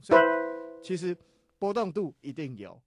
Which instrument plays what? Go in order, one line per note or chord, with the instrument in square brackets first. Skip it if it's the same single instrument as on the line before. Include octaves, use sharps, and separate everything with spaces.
[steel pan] E4 B4 C5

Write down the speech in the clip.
所以其实波动度一定有。